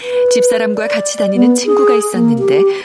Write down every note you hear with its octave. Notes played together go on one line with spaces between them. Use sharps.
B4
D5
B3
G#4
A#3
G4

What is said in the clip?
집사람과 같이 다니는 친구가 있었는데